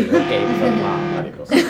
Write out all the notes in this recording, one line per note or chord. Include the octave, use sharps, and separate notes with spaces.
D#3 F4